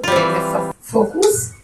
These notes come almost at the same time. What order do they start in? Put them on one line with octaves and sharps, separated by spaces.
F4 G3 C4 E3